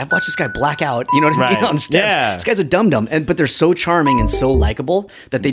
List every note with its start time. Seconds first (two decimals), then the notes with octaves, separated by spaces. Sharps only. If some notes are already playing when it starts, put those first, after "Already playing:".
0.11 F#6
1.08 B5
4.06 B5
4.19 G1
4.33 G4
4.54 D2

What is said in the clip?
I've watched this guy black out. You know what I mean Right. on steps. Yeah. This guy's a dum dum, and but they're so charming and so likable that they